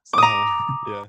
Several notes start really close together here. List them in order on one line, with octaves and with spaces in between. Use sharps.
D6 D#6 A#5